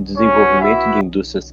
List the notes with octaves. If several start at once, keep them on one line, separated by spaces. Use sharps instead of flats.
B3 C#4 F#4 C#5
E4 E5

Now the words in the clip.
desenvolvimento de indústrias